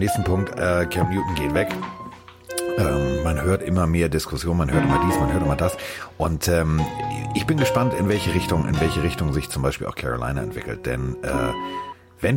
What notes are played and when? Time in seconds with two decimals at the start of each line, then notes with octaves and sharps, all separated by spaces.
0.07 F5
0.23 F#4
0.38 B4
0.51 B2
0.63 F#6
0.78 F3
0.96 G#5
1.17 A#5
1.38 D4
1.55 E5
1.69 F#3
1.82 C6
2.49 F4 C5
3.30 D5
4.72 A#2 C#3 E4
4.89 F4 A#5 C#6 F6
5.09 D4 E4 A#4 G#5
5.28 C#4
5.45 C#5
5.64 C#5
6.78 D2 A2 B3 G#4 A#5
7.58 A#4 C5 G5
8.11 F#1 C2 G2 E4 A#4
8.74 F4 F#4 F5
10.36 F#3
11.33 C#3 F#3 B5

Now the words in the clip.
nächsten Punkt. Äh, Cam Newton geht weg. Ähm, man hört immer mehr Diskussionen, man hört immer dies, man hört immer das. Und ähm, ich bin gespannt, in welche Richtung, in welche Richtung sich zum Beispiel auch Carolina entwickelt. Denn äh, wenn